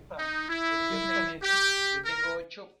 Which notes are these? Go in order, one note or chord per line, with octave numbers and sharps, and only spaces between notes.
D#4
E4
G4
A#4